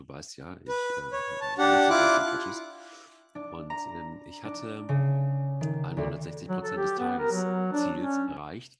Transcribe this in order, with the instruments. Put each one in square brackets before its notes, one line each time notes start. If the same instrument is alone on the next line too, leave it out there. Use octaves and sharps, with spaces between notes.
[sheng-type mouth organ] B4
C#5
A5
D4 G4 F#5
E4 F4 D6 F#6
[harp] D4
A#5
D4
C#3
D#3
D2
[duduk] F#3
A4
G4
B3
A#4
F#3
D4
C#4